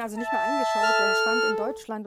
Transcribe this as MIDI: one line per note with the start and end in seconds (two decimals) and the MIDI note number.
0.18 1.27 76
0.18 1.27 81
0.83 1.82 69
0.83 1.50 89